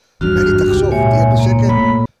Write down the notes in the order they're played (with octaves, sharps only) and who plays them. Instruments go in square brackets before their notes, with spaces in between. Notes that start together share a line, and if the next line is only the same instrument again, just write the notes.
[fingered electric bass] G#1 E2 G2 [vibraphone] F#4 [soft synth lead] F6
[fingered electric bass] C#2 G#2 [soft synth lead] G4
[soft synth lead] A#2 [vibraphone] C#5 E5 G#5
[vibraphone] A#3 C#5
[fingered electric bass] A#2 A3 [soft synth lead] B5